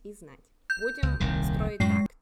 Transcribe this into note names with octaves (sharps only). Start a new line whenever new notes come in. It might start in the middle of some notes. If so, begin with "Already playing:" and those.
G6
C#2
D#1 C2 D#3
F#2 A2 G#3 C7